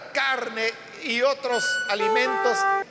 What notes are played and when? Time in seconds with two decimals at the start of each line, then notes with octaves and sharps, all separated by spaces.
1.52 F#6
2.00 A4
2.25 G4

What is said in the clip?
carne y otros alimentos